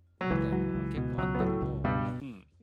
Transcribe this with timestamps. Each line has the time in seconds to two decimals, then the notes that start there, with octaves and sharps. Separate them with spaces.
0.21 F#3
0.31 C#2 E3
0.52 F#3
0.75 C#2
0.97 B2
1.18 C#2 F#3
1.35 B3
1.40 A2 F#3 A3
1.62 C#2
1.84 G2 B2 G3